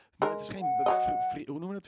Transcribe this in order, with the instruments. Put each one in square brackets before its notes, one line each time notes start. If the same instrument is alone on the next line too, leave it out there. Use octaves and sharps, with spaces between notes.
[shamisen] G#3 A#4
[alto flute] F#5
[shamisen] F#3 C#5 D#5